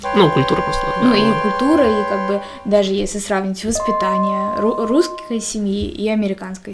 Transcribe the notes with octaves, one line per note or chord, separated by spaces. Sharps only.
B4 C#5 G5 C6
D#5 C6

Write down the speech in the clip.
Ну, культура просто другая. Ну и культура, и как бы даже если сравнить воспитание ру- русской семьи и американской